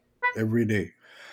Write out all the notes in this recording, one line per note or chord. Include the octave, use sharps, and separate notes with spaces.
B4